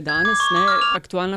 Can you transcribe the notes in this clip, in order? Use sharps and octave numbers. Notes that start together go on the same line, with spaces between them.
G#6
D6
C#6
D6
F6
F7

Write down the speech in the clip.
danes. Ne. Aktualna